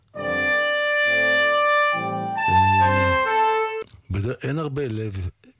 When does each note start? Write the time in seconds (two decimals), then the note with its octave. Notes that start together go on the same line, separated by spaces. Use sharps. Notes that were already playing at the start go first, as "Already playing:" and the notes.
0.16 G2 D3 C4 D5
1.04 A2 A3 C4
1.92 A2 E3 G3 C4 G5
2.36 A5
2.80 C3 G3 C4 C5
3.25 A4